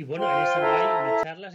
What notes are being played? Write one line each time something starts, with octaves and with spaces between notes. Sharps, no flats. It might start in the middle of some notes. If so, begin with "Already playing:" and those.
F4 C5 G5 C6
E4 A4 E5 A#5
E4 A4 E5 A#5